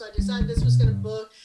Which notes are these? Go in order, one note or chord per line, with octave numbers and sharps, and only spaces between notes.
G3
D3
D3
B2
G2